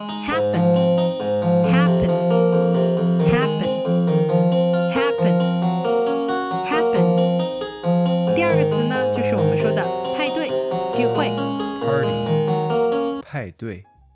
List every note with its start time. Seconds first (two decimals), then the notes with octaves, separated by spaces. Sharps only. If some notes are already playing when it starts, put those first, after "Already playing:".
Already playing: G#3
0.09 D#4
0.32 G#2
0.54 F3
0.76 C4
0.98 D#4
1.20 G#2
1.42 F3
1.64 F2
1.87 C3
2.09 F3
2.31 A#3
2.53 F2
2.74 C3
2.97 F2
3.20 D#3
3.42 G#3
3.63 C4
3.85 F2
4.08 D#3
4.29 F3
4.52 C4
4.74 F4
4.96 A#4
5.18 F3
5.40 C4
5.62 F#3
5.85 A#3
6.07 C#4
6.29 F#4
6.51 F#3
6.73 A#3
6.95 F3
7.18 C4
7.40 D#4
7.61 G#4
7.84 F3
8.06 C4
8.27 G#2
8.49 D#3
8.72 G#3
8.95 G#2
9.16 G#2
9.38 D#3
9.60 C3
9.83 F#3
10.05 C4
10.26 D#4
10.49 C3
10.71 F#3
10.93 A#2
11.15 G#3
11.38 C#4
11.60 G#4
11.82 A#2
12.03 G#3
12.26 D#3
12.48 F#3
12.70 A#3
12.92 C#4